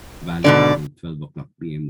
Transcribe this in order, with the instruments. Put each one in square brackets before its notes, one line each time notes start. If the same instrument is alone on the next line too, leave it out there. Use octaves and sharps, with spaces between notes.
[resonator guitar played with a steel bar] G#2 B2 D3 [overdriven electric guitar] D5